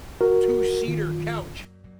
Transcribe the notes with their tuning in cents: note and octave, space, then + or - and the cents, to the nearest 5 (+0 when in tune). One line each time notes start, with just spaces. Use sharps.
F#4 +0 A#4 +0
D#3 +0 F4 +0